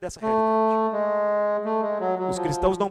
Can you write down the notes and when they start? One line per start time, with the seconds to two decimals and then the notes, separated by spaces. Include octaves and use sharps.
0.22 A3
0.93 G#3
1.65 A3
1.82 G#3
2.00 F#3
2.19 F#3
2.36 F3